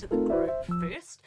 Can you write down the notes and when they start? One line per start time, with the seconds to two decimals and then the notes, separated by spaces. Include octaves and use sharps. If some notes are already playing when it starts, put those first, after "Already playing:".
0.11 A3 C4 D#4 F4 A4 A#4
0.30 E4 F#4 B4 C5 D5 E5
0.47 C5 E5
0.69 F3 E6